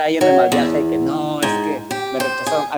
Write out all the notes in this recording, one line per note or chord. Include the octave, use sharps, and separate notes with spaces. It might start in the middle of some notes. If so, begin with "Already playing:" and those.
F#3
E2
G#2
G4
C5
G#4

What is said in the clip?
ahí en el mal viaje de que no, es que me rechazaron. A